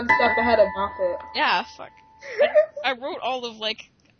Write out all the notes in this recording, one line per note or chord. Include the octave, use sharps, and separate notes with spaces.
A5 B5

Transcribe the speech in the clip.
one step ahead of Moffat. Yeah, fuck. I, I wrote all of like